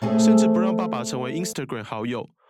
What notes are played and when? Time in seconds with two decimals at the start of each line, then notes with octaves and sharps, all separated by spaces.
0.02 A3 C4 G#4